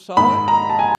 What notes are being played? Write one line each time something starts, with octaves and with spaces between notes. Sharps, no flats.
G#2 D#3 B5
A#5
A5
G#5